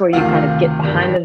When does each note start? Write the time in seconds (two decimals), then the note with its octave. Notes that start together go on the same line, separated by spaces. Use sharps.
0.13 D2 C3 D#3 F4 F5
0.83 G2 D#3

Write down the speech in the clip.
where you kind of get behind the